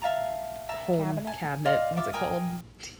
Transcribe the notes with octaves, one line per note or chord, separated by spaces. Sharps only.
E5 F5 A5 A#5
E5 A5 A#5
G#5 A5
D5 D#5 F5 C6
F4 E5 D6
A#4 G5 G#5 D#6